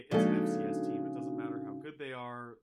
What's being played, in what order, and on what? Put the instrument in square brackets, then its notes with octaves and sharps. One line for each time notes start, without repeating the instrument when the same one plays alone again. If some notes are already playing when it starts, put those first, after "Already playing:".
[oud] C#3 A4 [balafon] F3 G#3 A#3 [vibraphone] D4 D#4 F#4